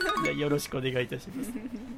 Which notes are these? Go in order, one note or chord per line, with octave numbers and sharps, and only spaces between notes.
F#6
D#6
C#6
C#7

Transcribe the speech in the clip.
じゃあよろしくお願いいたします。